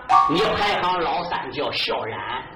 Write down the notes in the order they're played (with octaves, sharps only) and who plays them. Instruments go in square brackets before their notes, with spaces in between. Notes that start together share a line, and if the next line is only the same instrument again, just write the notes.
[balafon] F#5 G5 A#5 C#6 D6